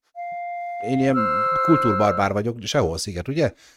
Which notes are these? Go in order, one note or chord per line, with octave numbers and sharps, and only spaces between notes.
F5
C5 E6 F6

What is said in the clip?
Én ilyen kultúrbarbár vagyok, sehol sziget, ugye?